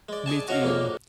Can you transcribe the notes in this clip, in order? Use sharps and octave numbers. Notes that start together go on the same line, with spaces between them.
G#3 D5
G#4 D5 G#5 A5
F#4 C#5 D#5 F5
F2 C#3 A#3 D4